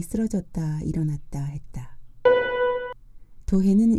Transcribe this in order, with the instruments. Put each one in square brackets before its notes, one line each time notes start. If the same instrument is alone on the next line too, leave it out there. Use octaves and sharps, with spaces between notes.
[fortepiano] B4